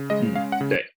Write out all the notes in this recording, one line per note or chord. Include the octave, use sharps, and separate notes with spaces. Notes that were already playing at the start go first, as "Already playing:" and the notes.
Already playing: C#3
G#3 D#5
C#4 F5
F#5
C#3